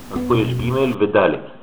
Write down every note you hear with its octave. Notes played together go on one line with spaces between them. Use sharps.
E2 B3
B2
B2
E2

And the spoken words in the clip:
אז פה יש ג' וד',